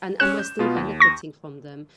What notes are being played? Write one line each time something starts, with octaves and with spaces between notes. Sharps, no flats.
C#4 C#5 F#6 E7
G6
B2 B3 F4
D#2
C#6 A#6